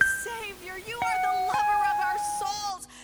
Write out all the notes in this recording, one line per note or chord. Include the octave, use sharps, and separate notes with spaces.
G6
F#5
G#5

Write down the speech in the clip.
savior, you are the lover of our souls.